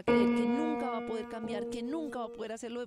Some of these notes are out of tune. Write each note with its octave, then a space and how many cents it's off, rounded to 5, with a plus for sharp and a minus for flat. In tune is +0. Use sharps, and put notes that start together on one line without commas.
A#3 +40
A#3 +20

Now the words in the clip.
a creer que nunca va a poder cambiar, que nunca va a poder hacerlo de